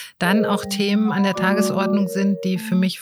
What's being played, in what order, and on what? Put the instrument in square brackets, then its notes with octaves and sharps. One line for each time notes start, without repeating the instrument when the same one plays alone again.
[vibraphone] G#4 A#4 C5 D#5
G3
F#5 B5
G3 A3 F#4 D5 D6
A#4 C#5
A3